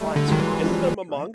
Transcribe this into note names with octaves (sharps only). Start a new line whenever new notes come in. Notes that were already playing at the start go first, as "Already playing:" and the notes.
Already playing: G3 A3
D3
D#3 F#3 G#3
E3
F3 G3